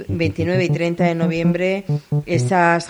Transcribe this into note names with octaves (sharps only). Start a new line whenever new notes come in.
G2
G2
G2
C3
D3
F3
F3
F3
D3
D3
B2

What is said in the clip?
29 y 30 de noviembre esas